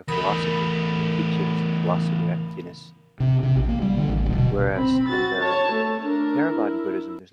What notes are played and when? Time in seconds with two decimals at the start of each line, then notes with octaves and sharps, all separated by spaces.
0.08 E2 A3 A#4 B5 D#6
3.20 C3
3.43 C3
3.56 A#1
3.68 A#3
3.82 G3
3.97 D3
4.08 A1
4.26 D1
4.38 B2
4.75 C4 B5
5.08 F#4 A6
5.41 C#5 A5
5.72 A3
6.04 D4 A#4
6.49 E4